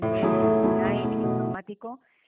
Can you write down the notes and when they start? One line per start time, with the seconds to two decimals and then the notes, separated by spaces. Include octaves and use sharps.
0.02 A2
0.23 F#3 A3 E4 G#4
0.42 A2
0.63 F#3 A3 E4 G#4
0.84 B2
1.03 A3 E4
1.23 B2